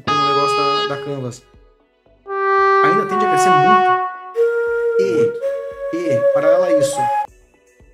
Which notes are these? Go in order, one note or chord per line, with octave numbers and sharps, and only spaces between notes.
G#4
G4
F#4
A#4
C#5
G#5